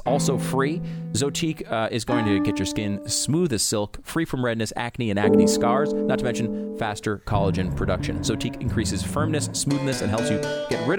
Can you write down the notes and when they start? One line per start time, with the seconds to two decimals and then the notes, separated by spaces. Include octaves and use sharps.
0.06 E3 A3 B3 C4 G4 C5
2.09 D4 G#5
5.23 G#3 B3 D4 A4
7.34 F#2 A#2 E3 C#4
7.62 F1 C#2
7.97 F1 B1 C#3 D4
8.25 C3 C#4
8.67 E2 G#2 F#3
9.18 A2 F3 C4 C#4
9.71 F3
9.92 B2
10.18 D3
10.43 D4
10.71 E3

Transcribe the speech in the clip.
also free. Zotique uh, is going to get your skin smooth as silk, free from redness, acne, and acne scars, not to mention faster collagen production. Zotique increases firmness, smoothness, and helps you get rid